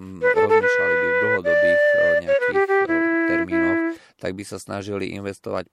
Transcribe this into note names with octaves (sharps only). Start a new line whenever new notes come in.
B4
A4
A4
B4
D5
C#5
B4
G4
G4
E4
E4